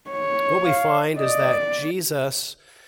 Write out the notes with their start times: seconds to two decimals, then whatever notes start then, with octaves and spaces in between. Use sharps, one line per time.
0.10 C#5
0.65 F5
1.18 D5 D#5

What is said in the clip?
what we find is that Jesus